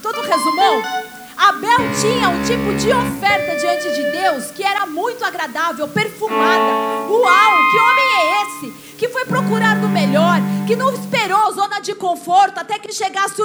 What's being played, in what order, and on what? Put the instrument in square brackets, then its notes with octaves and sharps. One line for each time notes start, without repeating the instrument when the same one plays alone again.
[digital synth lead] D5
C6
A4
F#5
[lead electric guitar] G#3 C#4
D5
[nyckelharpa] A3 C#4
C6 D#6
[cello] D3 G3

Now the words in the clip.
Todo resumão? Abel tinha um tipo de oferta diante de Deus que era muito agradável, perfumada. Uau, que homem é esse? Que foi procurar do melhor, que não esperou zona de conforto até que chegasse o